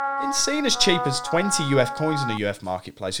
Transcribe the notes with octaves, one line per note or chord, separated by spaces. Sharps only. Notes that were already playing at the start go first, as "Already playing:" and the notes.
Already playing: C#4
B3
C#4
C#4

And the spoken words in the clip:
been seen as cheap as 20 UF coins in the UF marketplace.